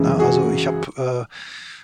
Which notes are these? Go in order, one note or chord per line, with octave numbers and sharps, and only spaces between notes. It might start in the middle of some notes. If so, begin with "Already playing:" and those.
Already playing: F#2 C#3 E3 G#3
F#4 G#4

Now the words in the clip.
Ne? Also ich habe äh,